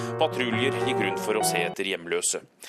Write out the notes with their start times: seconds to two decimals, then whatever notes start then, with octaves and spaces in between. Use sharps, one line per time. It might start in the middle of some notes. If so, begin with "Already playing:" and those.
Already playing: A#2 F#4
0.09 A#3
0.31 F#3
0.52 A#2 F#4
0.74 A#3
0.81 G4
0.96 F#3
1.11 A#4
1.19 F#3
1.40 E3 F#5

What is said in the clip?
patruljer gikk rundt for å se etter hjemløse.